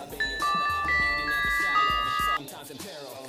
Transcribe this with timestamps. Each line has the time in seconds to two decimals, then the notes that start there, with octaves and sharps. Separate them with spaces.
0.20 A6
0.42 D6
0.65 A6
0.88 B6
1.28 G#6
1.75 D#6